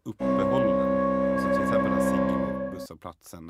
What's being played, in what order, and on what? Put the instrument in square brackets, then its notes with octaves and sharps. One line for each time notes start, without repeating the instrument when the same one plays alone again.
[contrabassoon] C2 [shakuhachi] C#5